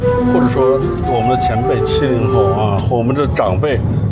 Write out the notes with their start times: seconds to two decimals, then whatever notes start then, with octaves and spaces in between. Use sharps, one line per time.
0.02 B4
0.19 B3
0.54 G4
0.81 F4
1.02 F#5
1.62 G4
1.79 A4
2.03 C4
2.21 G4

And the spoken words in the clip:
或者说我们的前辈七零后啊，或我们的长辈